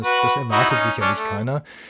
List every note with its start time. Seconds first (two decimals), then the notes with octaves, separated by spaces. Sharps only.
0.05 F#4 B4
0.52 D#4 E4 F#4
0.70 C#4 D#4
1.01 C#4 D4
1.16 A3